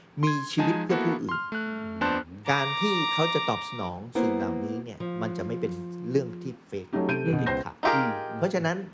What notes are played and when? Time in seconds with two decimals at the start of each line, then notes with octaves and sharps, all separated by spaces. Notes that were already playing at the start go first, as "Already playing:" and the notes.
0.23 C6 G#6
0.58 F3 G#3 D#4 G#4 G#5 A5
0.89 A#3 B3 E4 F#4 A4
1.29 C6 F6
1.52 A3 F#6
2.01 F2 B3 D4 C5 A5 F#6
2.46 A#5 D6
4.15 A#3 B3 E4 C5
5.00 F3
6.93 F#3 A3 C#4 D#4 G4
7.08 C3 A4 G6 D7 D#7
7.33 B2
7.46 C#2 B3 C5 C6 G6 A#6
7.83 D#4 F4 G4 G#4 A#4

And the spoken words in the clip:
มีชีวิตเพื่อผู้อื่นการที่เขาจะตอบสนองสิ่งเหล่านี้เนี่ยมันจะไม่เป็น เรื่องที่ fake โดยเด็ดขาดอืมเพราะฉะนั้น